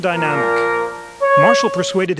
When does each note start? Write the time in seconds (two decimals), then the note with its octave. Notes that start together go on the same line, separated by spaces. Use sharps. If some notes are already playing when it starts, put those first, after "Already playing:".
0.12 A#2 F3 A#3 A#4
1.22 C#5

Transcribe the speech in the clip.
dynamic. Marshall persuaded